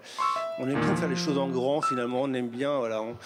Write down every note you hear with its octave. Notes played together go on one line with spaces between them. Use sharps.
C6 C#6 E6
E5
E2 A#2 D#3 A#3
F3
E6